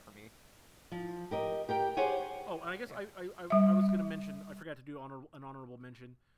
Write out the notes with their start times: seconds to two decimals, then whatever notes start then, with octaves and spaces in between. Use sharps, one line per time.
0.92 F3
1.31 G4 A#4 D#5
1.69 G4 A#4 G5
1.97 G4 G#4 C5 C#5 F#5 G#5
3.50 G3 E5